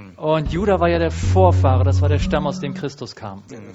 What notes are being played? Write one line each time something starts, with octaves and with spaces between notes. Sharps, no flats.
E2
F#2
F#3